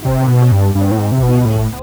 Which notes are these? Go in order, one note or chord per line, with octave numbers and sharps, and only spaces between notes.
C3
B2
G2
G2
A2
G#2
C3
B2
A2